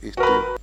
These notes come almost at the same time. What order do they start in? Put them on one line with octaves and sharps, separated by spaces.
F#4 A#4 B4